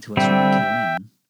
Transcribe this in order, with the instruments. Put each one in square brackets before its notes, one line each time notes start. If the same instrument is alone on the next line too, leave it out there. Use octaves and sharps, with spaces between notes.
[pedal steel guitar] D3 G3 C4 [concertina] E5 G5